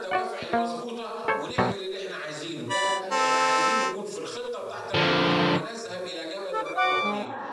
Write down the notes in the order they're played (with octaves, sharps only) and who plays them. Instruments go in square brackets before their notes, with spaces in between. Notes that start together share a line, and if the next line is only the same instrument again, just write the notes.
[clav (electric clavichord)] F#4 D5 F#5
A#3
A4 C5 C#5
B2 F#3 G3 A4 A#5
[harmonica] D5 B5
C4 A4
[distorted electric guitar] D3 F3
[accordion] A4
D6
[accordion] F#4 F#5 [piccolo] D6
[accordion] G#3